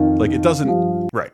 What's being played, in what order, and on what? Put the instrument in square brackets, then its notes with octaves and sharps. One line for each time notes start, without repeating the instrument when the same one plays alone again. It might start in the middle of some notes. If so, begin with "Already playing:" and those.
Already playing: [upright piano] F2 D#3 F5
G2 F3